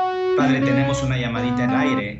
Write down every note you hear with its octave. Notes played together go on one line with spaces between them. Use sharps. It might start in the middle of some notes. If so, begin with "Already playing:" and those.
Already playing: F#4
C4
C#4
B3
C4